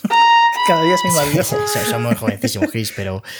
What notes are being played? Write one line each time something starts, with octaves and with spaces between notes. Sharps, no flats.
A#5
B5
G#4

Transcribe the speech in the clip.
tío. Cada día soy más viejo. So- Somos jovencísimos, Chris, pero,